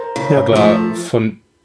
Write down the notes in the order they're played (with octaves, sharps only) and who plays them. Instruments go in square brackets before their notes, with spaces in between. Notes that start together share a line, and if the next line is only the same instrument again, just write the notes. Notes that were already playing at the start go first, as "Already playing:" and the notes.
Already playing: [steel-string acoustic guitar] A#4 C5
C#3
F3 A3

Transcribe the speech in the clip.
Ja, Aber klar. von